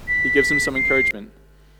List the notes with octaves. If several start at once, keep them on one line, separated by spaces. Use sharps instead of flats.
B6
C7